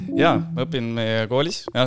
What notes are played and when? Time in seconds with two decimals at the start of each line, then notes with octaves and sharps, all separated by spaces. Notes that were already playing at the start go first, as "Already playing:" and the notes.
Already playing: F#3
0.08 C#4 E4
0.35 E3